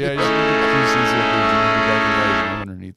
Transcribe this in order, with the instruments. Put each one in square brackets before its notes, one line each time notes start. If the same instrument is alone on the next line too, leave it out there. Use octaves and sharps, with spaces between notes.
[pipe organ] A3 C#4 D#4 E4 G#4 A4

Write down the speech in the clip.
Yeah, you should do QC stickers, and then the guy can write his name underneath